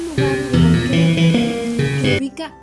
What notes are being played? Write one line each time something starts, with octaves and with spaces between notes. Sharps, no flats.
C3
E2
A#2
E3
E3
A#3
C#3
G2